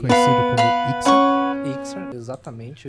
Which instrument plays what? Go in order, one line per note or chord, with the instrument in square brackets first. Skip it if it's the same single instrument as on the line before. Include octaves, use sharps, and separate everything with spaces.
[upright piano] B3 [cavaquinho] B4 F5 B5
[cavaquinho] B4 F5 B5
[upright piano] C#4 [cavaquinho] B4 F#5 C#6